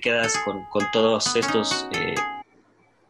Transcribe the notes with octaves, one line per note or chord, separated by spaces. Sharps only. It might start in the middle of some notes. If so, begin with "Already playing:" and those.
A4
G#4
G#4
B3
C#4
D#4
F#4
A4
G#4